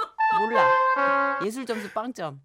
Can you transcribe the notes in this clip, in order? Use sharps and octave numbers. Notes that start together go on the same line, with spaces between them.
A5
C5
C#4